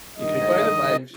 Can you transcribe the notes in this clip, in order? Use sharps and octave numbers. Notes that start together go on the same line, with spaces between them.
G2 D#3 A#3 D#5